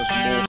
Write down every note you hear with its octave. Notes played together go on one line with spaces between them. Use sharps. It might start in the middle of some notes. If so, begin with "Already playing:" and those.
Already playing: G5
G3